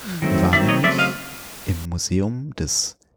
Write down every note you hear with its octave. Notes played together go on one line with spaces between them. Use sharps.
D#3 F#3 A3 C4
D#3 F#3 A3 C4 D5 E5
C#5 D#5
C#3 F#3 A3 C4 D5 E5
D#5 F5